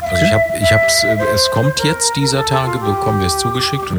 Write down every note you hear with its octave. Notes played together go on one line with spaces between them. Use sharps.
F5
E5
E5
C5
A#4
A4
A4
F4
G4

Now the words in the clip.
Also Okay. ich habe, ich hab's, äh, es kommt jetzt dieser Tage, bekommen wir es zugeschickt und